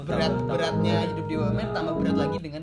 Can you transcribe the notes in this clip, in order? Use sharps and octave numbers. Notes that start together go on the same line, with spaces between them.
C#2 B2 F#3 G#4
A#4
A#4
G#4
A#4
G#1 G#2 E3 G#3 A#4
A#4
B1 A#2 G#3
G#4
E4
G#1 F#2 D#3 G#3
G#4
B4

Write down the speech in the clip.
berat tambah- tambah beratnya berat. hidup di UMR Nah, tambah berat lagi dengan